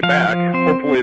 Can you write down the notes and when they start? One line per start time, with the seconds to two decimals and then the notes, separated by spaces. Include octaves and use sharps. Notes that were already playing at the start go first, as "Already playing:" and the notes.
0.03 F3 F5
0.29 F3
0.54 C4 C5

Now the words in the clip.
back. Hopefully